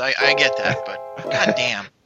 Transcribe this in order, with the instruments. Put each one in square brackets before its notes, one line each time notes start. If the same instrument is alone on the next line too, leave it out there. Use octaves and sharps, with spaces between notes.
[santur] G#4 C5 E5 G5
D#5 E5 G#5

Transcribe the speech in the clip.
I, I get that, but god damn.